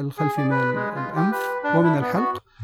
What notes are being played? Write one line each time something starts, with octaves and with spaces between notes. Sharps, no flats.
G#4
D5
B4
G#3
F4
G4
B4
D4
E4
B3
F#4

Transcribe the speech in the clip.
الخلفي من الأنف ومن الحلق